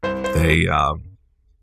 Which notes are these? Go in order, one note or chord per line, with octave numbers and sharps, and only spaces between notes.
C2 C5
C5
E3